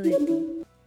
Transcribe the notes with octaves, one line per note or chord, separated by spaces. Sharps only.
E4
C#5
D4
E4